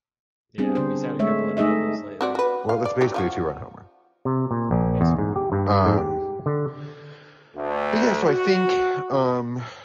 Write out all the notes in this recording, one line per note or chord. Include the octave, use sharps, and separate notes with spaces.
G3 B3 C4 D4 G#4
D3 D4 C5
G#3 A3 C#5 E5
A3 D#4 G#4 D#5 E5
C4 F#4 D5
F#4 B4
F5
D5
F#3 D#4 G4
F3 F4 F#4
C3
A#2
A#1
E2
G#2
G4
G2
G#2
G4
D3
D2
F#4